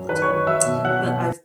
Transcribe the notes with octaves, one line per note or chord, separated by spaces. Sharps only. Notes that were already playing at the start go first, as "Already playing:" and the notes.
Already playing: F#2 F#3
D#3 B4 B5
C#5 C#6
D#3
F#3 E5 E6
B2
F#3 F#5 F#6
B2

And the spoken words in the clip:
the time but I've